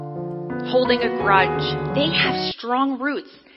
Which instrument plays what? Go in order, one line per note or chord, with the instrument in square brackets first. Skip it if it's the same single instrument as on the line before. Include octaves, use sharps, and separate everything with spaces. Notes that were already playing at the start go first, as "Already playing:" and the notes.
Already playing: [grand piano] D3 F4
F3
B3
A#3 B4 B5
F#4 F#5
D#2 G#4 G#5
G#4 G#5
D3
F#3
D#4 F#4 F#5